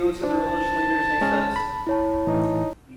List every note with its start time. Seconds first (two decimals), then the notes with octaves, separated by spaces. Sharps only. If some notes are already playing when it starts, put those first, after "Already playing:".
0.24 D4 C5 A5
1.21 G#3 C#4 F6
1.56 B5
1.87 E4 C#5 A5
2.27 A2 E3 D#4